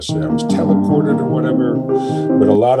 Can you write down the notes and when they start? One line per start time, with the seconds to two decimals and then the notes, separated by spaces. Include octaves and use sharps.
0.09 D#3
0.29 A#3
0.49 G2
0.69 G2
0.89 D#3
1.09 A#3
1.29 D#3
1.49 C4
1.69 C3
1.89 G4
2.09 D#3
2.29 C4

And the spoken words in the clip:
to say I was teleported or whatever, but a lot